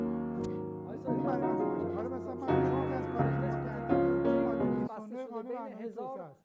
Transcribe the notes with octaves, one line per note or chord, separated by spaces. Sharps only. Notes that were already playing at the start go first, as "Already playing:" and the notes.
Already playing: D#2 D#3 F#3 A#3 C#4
G#2 D#3 F#3
D#2 C#3 F#3 B3 D#4
C#4 F4
D#4 F#4
F4 G#4
F#2 F3
F2 C#3 F#3 D#4 F#4
C#2 C#3 F3
C#2 C#3 F3 C#4 F4
A#3 C#4
C#2 B2 F#3 G#3 B3